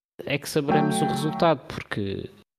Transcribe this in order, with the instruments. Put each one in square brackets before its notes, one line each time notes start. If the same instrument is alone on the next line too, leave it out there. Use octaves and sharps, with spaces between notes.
[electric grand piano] F#3 A3 G5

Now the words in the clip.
é que saberemos o resultado, porque